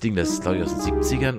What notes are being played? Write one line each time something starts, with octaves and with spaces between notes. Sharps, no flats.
D#4
G3 E4
D#4
G3
F4
G#4
C#2 G4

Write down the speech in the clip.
Ding, das ist glaube ich aus den 70ern